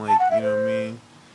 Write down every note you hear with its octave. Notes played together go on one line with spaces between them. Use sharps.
A5
F#5
E5
C5